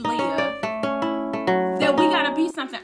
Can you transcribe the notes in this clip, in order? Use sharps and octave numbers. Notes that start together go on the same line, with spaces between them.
D#4
C#4
D5
A3
C#4
E4
A3
F#3
C#4
D#4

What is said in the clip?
live that we gotta be something.